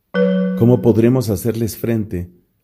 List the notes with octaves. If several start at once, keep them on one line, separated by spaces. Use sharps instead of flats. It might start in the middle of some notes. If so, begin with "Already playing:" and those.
F#3 B4